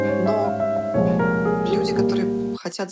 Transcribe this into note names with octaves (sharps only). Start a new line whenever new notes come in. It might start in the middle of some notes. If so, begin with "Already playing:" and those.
Already playing: G#2 G3 C#4 C5
C#5
E5
F5
E5
E5
C2 A#2 F3 G#3 C#5
A#4
G#4
G4
A#2 G3 A#3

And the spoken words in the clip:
но люди, которые хотят